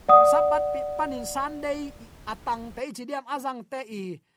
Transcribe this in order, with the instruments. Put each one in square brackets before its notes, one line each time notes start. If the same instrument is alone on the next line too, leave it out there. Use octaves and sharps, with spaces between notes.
[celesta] D5 F#5 D#6